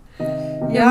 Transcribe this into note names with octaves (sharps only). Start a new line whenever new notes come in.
C3 D#3 D#5
C3 D#3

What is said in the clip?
Ja.